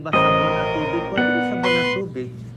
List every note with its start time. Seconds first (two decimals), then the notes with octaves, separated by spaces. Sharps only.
0.13 A1 A#4 C5 D#5
1.18 B3 D5 F#5
1.63 B4 C6